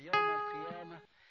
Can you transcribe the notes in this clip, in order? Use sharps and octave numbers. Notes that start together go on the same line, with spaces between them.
G#4